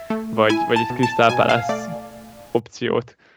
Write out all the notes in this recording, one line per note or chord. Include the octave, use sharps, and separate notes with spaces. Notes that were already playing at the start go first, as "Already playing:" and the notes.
Already playing: E5
A3
E4 G#5
A5
B2
A5
B2 G#5
F5
A3 D5